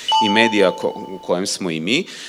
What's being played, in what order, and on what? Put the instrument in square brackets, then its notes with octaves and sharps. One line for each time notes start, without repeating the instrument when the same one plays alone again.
[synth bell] A5 F#7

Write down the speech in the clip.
i medija ko, u kojem smo i mi.